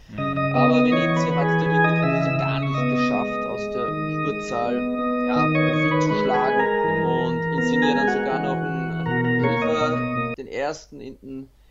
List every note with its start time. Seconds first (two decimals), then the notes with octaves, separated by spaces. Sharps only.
0.18 C#3 D#5 D#6
0.36 D#5 D#6
0.55 B3 D#5 D#6
0.74 D#5 D#6
0.92 E3 C#5 C#6
1.09 C#6
1.16 B4 B5
1.30 E3
1.41 G#4 G#5
1.66 E3 G#4 G#5
1.84 D#5 D#6
2.03 C#3 E5 E6
2.21 E5 E6
2.40 C#3 E6
2.51 D#6
2.62 C#6
2.74 B3 D#5 D#6
3.14 G#3
3.51 G#3
3.88 D#3
4.25 G#3
4.62 B3
4.99 B3
5.36 D#3 D#5 D#6
5.55 C#5 C#6
5.67 D#6
5.73 D#3 C#5 C#6
5.91 B4 B5
6.10 G#3 B4 B5
6.34 G#4 G#5
6.47 G#3
6.59 A#4 A#5
6.84 E3
7.21 E3
7.58 B3 A#4 A#5
7.82 G#4 G#5
7.95 G#3
8.08 F#4 F#5
8.32 E3
8.69 E3
9.06 B2 A#4 A#5
9.24 A#4 A#5
9.43 A#3 C#5 C#6
9.62 D#5 D#6
9.81 B2
10.17 A#3